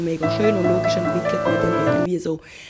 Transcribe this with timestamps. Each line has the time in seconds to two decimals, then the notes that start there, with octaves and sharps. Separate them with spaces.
0.23 A1 A2 E3 E5
0.44 E5
0.64 A1 A2 E3 E5
0.84 E5
1.04 A1 A2 E3 E5
1.25 D5
1.45 A1 A2 E3 C5
1.59 A4
1.73 E4
1.86 C3 E3 D4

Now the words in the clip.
mega schön und logisch entwickelt man dann irgendwie so